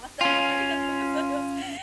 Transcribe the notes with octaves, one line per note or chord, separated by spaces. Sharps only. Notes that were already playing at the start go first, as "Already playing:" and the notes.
C#4 F4